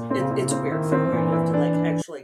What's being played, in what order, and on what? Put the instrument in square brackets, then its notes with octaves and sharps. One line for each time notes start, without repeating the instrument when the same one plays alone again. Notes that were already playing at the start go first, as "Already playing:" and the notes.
Already playing: [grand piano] A#2
C4
[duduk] C#3
[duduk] C3 [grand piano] E4
[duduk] C#3
[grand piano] C4
[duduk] D#3 [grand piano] E4
[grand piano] C4
[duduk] F3
[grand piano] A#2 [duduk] E3
[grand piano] E4
D4
D4